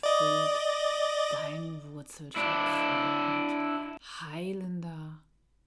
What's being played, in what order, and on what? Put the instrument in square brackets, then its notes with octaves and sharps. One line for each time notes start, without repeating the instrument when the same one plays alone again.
[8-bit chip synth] D5 D#5
[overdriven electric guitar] D4 E4